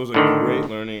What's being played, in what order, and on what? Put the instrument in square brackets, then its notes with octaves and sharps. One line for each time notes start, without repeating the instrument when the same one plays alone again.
[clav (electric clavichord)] A2 D3 D#3